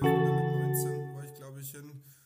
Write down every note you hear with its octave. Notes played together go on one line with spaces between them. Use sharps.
C#3 E3 F#4 A4 A6